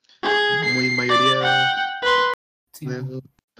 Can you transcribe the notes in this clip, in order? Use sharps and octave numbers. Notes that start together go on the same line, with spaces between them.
G#4
C7
D5 D6
F#5 G5
B4 C6